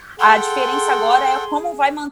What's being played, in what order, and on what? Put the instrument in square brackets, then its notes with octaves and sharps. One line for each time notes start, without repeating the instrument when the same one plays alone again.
[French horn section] G#4 [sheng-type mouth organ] A4 F#5 G5 [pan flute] C6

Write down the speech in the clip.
a diferença agora é como, vai,